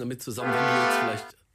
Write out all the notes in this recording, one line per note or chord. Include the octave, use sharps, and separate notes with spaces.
A3 B3 F4 G4 B4